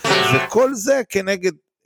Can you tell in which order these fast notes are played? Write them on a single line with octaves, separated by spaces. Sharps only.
A3 C3 F#3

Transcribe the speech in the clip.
וכל זה כנגד